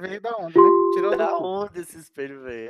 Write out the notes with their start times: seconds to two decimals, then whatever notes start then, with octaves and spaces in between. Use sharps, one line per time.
0.56 F4 G4 C6